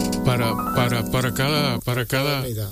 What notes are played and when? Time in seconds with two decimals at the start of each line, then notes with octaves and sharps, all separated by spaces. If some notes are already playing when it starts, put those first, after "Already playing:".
Already playing: G#2 F#3 B3
0.43 B5
0.51 C#6
0.59 D#6
0.67 E6
0.74 G#2 F#3 B3 F#6
1.56 F#3 B3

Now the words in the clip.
para para para cada para cada, unidad.